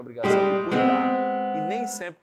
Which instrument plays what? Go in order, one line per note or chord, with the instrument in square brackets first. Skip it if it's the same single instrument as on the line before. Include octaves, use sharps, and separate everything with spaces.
[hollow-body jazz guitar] G3 G#3 G4
G#3 B3 C4